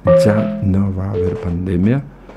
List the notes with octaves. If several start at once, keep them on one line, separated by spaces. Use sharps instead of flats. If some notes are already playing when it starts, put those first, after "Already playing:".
E3
G#3
A4